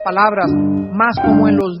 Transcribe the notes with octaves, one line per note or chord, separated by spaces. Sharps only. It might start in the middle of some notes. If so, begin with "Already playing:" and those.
Already playing: D#5
G2 D3
G5
G2 D3 F5